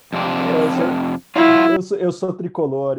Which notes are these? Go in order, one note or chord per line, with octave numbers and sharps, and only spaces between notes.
F2 C3 D4
F#3 E4 F4